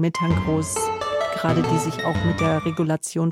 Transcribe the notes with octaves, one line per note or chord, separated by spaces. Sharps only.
C6
F#2
A4
D5
E5
B2
A4
A#6
G2
D6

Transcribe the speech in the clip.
mit Herrn Groß gerade die sich auch mit der Regulation